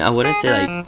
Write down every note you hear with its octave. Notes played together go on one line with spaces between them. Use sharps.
G#4
C#4
F3